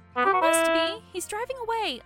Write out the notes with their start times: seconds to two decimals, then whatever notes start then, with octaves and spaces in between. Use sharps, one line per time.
0.17 B3
0.25 G4
0.33 F#4
0.42 E4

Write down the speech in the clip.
They must be. He's driving away.